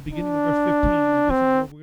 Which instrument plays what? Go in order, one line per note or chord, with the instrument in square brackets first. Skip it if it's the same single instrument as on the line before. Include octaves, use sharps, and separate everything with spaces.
[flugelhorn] D4
C4